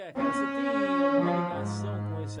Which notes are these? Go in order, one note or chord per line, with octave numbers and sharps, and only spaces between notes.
C#4
F3
G#2